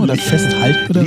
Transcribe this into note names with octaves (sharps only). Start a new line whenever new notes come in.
A1 G#2 G3 G5